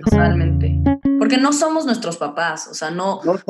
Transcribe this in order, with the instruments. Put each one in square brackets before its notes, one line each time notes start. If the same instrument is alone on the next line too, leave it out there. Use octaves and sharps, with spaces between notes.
[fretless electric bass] A3
E2 C#3 G#3
C#4
C#4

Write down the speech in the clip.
Totalmente. Porque no somos nuestros papás, o sea, no.